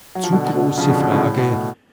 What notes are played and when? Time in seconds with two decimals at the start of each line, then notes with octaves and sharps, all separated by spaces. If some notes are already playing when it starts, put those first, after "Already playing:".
0.15 F#3
0.23 F3
0.32 B2 D3
0.78 C#3 F3
0.89 B2 D3
1.00 B2 D3
1.11 A2 C#3
1.23 A2
1.38 B2
1.53 A2